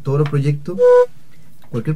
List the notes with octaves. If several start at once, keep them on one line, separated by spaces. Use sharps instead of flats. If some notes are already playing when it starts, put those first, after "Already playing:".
B4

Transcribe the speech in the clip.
todos los proyectos, cualquier